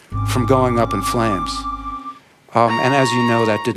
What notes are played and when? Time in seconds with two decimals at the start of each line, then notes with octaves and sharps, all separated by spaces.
0.12 G#1 C4 C#4 D6
2.67 A#5 C#6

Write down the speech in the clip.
from going up in flames. Um, and as you know, that did